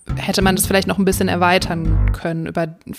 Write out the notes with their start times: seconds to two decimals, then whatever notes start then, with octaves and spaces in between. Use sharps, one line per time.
0.09 D3
0.41 E3 G#3
0.63 F2
1.12 G2
1.60 F#2 G3
1.85 G1 D3